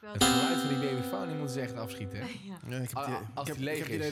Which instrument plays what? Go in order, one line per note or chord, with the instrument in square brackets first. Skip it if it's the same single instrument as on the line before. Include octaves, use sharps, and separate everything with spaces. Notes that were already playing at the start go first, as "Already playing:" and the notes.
[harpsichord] B3 C4 G4 B4 C5 F5